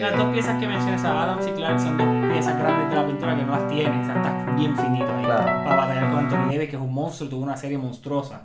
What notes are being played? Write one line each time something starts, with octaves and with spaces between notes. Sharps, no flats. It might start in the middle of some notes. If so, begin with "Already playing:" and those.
B2 B4
B2
B2
G3
G3
B2
B2 A4
G4
B2
F#4
G3
E4
G3 D4
B2
G3
B2
F#3
B2
B2 F#4
C#5
B2
D5
F#3
E5
F#3 E5
B2
F#3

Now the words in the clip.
Las dos piezas que mencionas a Adams y Clark son dos piezas grandes de la pintura que no las tiene. O sea, estás bien finito ahí. Claro. Para batallar con Anthony Davis, que es un monstruo, tuvo una serie monstruosa.